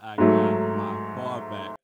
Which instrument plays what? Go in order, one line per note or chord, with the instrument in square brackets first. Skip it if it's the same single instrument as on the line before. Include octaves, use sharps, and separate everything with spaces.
[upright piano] G#2 F#3 A3